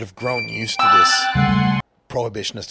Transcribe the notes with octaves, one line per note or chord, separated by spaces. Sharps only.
D7
G5 E6 F#6 A6
C#3 G3 A3 F#5 G#5 C6